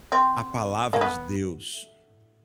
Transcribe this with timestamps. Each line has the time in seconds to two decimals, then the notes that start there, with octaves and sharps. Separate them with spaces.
0.12 C4
0.93 A#3
1.01 B3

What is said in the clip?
a palavra de Deus.